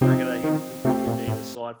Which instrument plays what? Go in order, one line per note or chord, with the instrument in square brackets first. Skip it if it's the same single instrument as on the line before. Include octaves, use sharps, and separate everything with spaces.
[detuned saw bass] C3 [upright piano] F3 C4 D#4
[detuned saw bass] D#3
[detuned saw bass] C3 [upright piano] A3 C4 G4
[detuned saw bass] A#2
A2